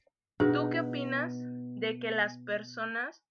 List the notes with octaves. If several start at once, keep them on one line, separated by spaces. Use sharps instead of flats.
B2 D4 D#4 G#4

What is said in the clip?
¿tú qué opinas de que las personas,